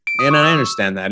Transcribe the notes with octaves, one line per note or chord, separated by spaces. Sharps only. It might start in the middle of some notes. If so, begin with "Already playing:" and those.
D7
D#6
C#6
E6